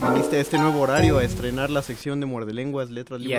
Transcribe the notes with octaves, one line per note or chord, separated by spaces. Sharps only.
C4 D4 D#4 F#4 A4 A#4
G5 A#5 D#6 F6
G1 E2 A2 F#3 B6 D#7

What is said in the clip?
viniste a este nuevo horario a estrenar la sección de Muerde Lenguas, Letras, y Libros,